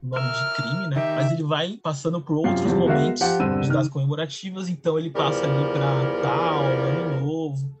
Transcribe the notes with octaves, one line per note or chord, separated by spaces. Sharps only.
A#4 E5 F6
D#3 D#4 G4 E5
F#2 C3 F4 G4 C7
E2 C3 F3
G#3 B3 F#4 A#4 E5 F5
F3 F4 G4 F#5
E1 G2 D3 C4 E6 D#7
D#3 F6
E2 F3 G3 A#4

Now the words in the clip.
nome de crime, né? Mas ele vai passando por outros momentos de datas comemorativas, então ele passa ali ali pra tal, ano novo,